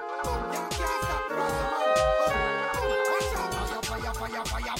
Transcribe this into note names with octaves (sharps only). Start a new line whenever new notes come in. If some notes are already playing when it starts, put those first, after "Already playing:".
Already playing: F4 G#4
F3 A#3 C#4
G#4 C5
D#3 A#3 C#4 A#4 C#5
C5 D#5
C#3 G#3 C#4 A#4 C#5
G#4 C5
F3 G#3 C4 F#4 A#4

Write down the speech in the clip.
boom. You can't stop the Rasta Fire, fire, fire, fire.